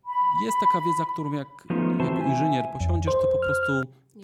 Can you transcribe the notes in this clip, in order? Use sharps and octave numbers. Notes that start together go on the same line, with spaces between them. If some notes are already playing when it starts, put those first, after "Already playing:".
B5
F3 A3 B3 C#4 D#4 F4
E3 C4 E4 F#4 C5 A5
E5 G#5
F2
C5
F6
F6